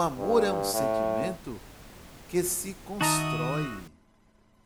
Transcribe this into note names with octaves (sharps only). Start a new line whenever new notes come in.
G2
A2
D#3 D#4 F#4 D#5 E5 A5 A#5 D#6